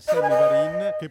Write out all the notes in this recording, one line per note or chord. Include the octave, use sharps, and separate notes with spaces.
D#5
B4
G#5
D#5